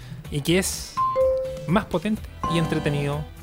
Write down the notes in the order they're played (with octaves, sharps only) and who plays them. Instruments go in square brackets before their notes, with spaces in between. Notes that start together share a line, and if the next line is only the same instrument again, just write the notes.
[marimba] C6
C5
[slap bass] A#1 B2 [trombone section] G3 D4 [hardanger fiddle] B3 G5 [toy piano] C6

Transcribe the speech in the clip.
y que es más potente y entretenido